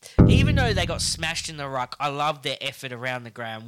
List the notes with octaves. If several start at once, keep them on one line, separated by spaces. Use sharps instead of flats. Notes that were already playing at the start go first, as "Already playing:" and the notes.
D#1 A#1 E2 G2